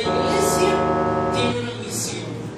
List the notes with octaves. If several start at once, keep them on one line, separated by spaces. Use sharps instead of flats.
D#2 F#3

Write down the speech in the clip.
iglesia tiene una misión.